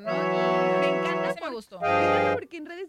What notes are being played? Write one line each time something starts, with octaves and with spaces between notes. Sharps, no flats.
E3 F#3 C#5 E5
G2 F3 G#4 D#5 F5 G5